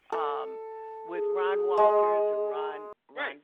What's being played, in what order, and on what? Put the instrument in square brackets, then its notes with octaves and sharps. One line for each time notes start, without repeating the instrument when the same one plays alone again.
[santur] A4
[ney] G#4
[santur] G#3